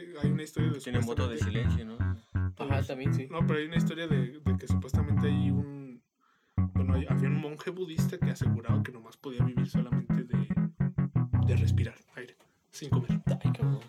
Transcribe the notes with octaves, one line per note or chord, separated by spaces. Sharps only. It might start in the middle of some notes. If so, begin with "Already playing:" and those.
C#3 F#3
B2 E3
G#2 C#3
F#2
F#2
B2
E2 G#2
F#2
F#2
F#2 B2
B2 E3
C#3 F#3
E3 G#3
C#3 F#3
F#2
F#2
E2 G#2
G#2
F#2 B2
F#2
F#2
F#2
E2
C#3 F#3
C#3 F#3
C#3 F#3
B2
G#2 C#3
G#2 C#3
B2 E3
C#3 F#3
E3 G#3
C#3 F#3
E3 G#3
C#3 F#3
F#3
E3 G#3
C#3 F#3
C#3 F#3
B2 E3
F#2 B2
B2 E3
E3 G#3
C#3 F#3
B2 E3
C#3